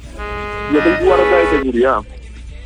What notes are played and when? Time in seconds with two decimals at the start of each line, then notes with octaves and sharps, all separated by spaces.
0.17 G#3
0.73 G3 D4 D#5
1.07 A3 C#4 G#4 B4